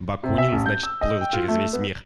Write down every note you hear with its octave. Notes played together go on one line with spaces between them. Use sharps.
C3
E5
A1
G6
E6
D#5
G5
F4
A3
B3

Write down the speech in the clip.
Бакунин, значит, плыл через весь мир.